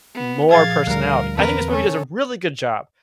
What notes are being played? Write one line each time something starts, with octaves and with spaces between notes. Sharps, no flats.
B3
A#2 F3 G#4 F5 G#6 A6
D2 D3 G3 A#4 A#5
E2 C4 A#4 B4
C#4 A4